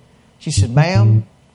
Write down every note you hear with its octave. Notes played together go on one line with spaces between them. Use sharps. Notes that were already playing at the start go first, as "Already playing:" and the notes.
G2
D3
A2